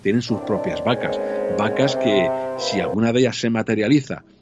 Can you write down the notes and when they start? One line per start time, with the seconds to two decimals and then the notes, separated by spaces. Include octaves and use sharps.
0.28 A2 D#3 F#3 C4 D4
0.83 G#2 B2 G#3 A#3 C4 C#4
1.83 C3
2.56 F#2 A#3 D#4 F4 B4